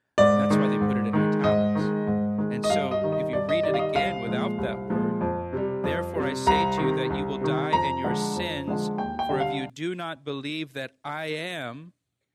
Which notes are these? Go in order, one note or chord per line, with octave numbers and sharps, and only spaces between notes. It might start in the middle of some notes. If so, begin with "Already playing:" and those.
G#2 D5
D#3 G#3
G#2
D#3 G#3
G#2 D#5
D#3 G#3
G#2
D#3 G#3
D#5
G2 F5
D#5
D#3 G3
D#5
G2 D5
D#5
D#3 G3 D5
F5
D#5
C2 F5
A#2 F3 G#3
C2
A#2 F3 G#3
F2
C3 G3
F2
C3 G3
C2 A#5
C3 D#3
C2
C3 D#3
F2 A#5
D3 F3 G#3
F2
D3 F3 G#3
D#2 G5
G5
D3 G3
F5